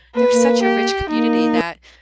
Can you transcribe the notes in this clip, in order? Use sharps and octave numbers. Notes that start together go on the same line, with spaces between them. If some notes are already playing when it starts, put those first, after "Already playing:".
A#3 B4
A#3
G4
A#3 D#4